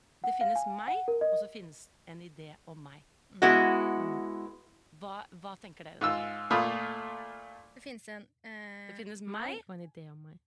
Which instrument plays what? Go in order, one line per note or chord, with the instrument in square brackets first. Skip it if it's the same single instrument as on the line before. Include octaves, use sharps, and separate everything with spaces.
[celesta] F#5
F5
G#5
F#5
A#4
D#5
[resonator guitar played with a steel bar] G#3 B3 E4 F#4
[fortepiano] G#2 F4 E6
A#2 A3 F4 B5 D#6